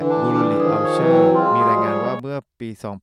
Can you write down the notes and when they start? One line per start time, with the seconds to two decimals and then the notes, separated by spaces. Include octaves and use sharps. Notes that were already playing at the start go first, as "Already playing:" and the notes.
Already playing: D3 E3
0.09 D4
0.35 G3
0.59 D#3 F3 G#4
0.84 C#5
0.97 E3 F#3
1.10 C4
1.34 F#3 G#3 F4
1.60 G#4
1.72 F3 G3
1.85 C#5
2.03 G#3